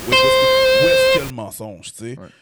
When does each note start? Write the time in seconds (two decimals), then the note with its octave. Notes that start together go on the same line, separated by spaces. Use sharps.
0.13 C5